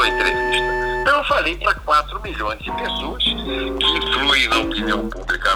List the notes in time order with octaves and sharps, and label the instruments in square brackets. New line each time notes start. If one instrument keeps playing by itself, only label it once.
[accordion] B2 A5
[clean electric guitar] G2 B2 F#4 A4 E5 A#5
D3 F3 G#3 A#3
C#4 F#4 G4 C5 D#5
D#2 G4 A5 C6
C#4 E4 C5 D5
G#3 A3 E4 A#4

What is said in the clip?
a entrevista. Então eu falei para 4 milhões de pessoas que influem na opinião pública